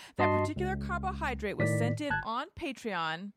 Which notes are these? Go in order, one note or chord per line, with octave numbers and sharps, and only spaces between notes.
G2 F#4 D#5 A5 C6 C7
C#2
A2 D#3 D5 B6
G1 A5 F#6 G#6